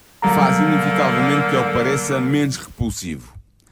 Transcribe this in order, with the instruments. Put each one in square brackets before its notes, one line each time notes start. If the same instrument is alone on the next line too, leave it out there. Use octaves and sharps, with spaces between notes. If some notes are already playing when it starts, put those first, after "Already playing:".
[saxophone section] D3 A#3 [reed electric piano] F#3 G3 A#5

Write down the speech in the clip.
faz inevitavelmente que ele pareça menos repulsivo.